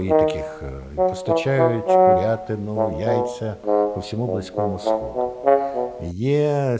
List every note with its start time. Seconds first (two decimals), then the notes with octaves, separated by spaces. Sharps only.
0.09 D#3
0.98 F#3
1.28 E3
1.58 E3
1.87 F#3
2.76 A2
3.06 B2
3.66 G#2
4.26 F#2
4.55 G#2
4.85 A2
5.15 B2
5.45 C#3
5.75 B2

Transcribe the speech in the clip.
і таких е, постачають курятину, яйця по всьому Близькому Сходу. Є